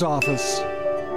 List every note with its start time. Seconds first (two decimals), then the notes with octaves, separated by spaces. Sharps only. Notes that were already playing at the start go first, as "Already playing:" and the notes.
0.22 G4 D5 E7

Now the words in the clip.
office.